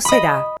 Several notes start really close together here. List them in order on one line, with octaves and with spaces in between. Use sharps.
B5 D#6 D#5